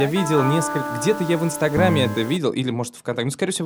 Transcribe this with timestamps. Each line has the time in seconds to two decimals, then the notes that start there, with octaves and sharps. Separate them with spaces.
0.16 E4 A4
0.33 D4 G#4
1.77 G#2 G#4 C5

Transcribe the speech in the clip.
Я видел несколько, где-то я в Инстаграме это видел, или, может, ВКонтакте, ну, скорее всего,